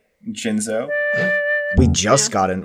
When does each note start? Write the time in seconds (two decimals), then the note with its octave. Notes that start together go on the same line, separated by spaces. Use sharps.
0.86 D5
1.78 E2 C#3 A#3